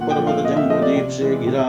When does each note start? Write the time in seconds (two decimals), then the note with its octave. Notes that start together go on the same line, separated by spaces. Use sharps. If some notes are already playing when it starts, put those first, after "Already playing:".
Already playing: A#2 F#5
0.11 G5
0.18 F3 A3
0.27 F5
0.44 A#2 D#5
0.57 E5
0.70 F3 A3 D#5
0.82 D5
0.96 C3
1.22 E3 G#3
1.47 C3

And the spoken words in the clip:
पर्वत जम्बू द्वीप से घिरा